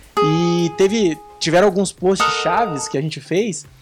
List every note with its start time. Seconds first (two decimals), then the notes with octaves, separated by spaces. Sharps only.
0.17 G#4
2.20 A4 A#4 D#5 F#5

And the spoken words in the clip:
E teve, tiveram alguns posts chaves que a gente fez